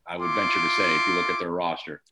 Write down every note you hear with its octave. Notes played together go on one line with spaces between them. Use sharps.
E4 F4 C6 D6